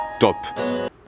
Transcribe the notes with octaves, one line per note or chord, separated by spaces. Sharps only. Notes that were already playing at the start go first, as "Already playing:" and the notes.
Already playing: D#5 G#5 A#5
G#2 F#3 B3 F#4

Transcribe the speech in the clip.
top.